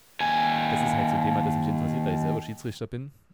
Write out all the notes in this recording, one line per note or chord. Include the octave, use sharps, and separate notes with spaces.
D#2 G#5